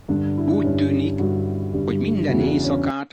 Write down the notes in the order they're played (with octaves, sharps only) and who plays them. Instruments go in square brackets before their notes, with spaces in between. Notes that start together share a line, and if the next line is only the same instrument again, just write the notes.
[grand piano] G2 D3 G3 D4
E4
D4
G2 D3 G3 C#4
G2 D3 G3 F#4
G2 D3 G3
E2 C#3 E3 F#4
D4
C#4